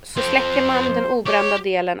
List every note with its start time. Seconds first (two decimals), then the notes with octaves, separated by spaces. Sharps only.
0.17 F2 C4 C5
1.26 G4 C#5